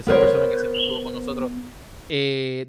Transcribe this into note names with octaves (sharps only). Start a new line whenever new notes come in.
B3 A#4 C5 C#5